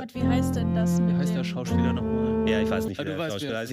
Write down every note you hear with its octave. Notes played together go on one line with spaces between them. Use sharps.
F1 C4
F3
F2 A#3
D#2 A3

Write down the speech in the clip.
Gott, wie heißt denn das mit Wie heißt dem der Schauspieler nochmal? Ja, ich weiß nicht, Ah, wie du der weißt, Schauspieler heißt.